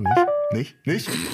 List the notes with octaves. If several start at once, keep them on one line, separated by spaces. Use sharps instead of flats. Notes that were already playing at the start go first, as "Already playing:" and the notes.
G#5
F#5
F4
F#5
D5